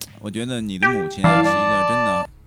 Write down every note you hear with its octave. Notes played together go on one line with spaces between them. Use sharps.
G4
E3 D5 F5 A5
D5 A5